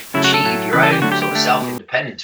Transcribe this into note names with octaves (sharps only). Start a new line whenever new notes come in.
C#3 F#3 A3 E4
F#4
A4
A2 F#3 A3
C#3 E3 G3 B4
A4
G4
D3 F#3 A3 F#4
G4
G4
D3 A3
B2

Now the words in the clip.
achieve your own sort of self independence.